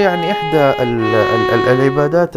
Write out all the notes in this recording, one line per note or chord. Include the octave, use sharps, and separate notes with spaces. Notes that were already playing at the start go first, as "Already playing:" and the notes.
Already playing: G#4
F#4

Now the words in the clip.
يعني ال العبادات